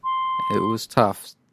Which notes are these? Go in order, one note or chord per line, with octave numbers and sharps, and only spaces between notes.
C6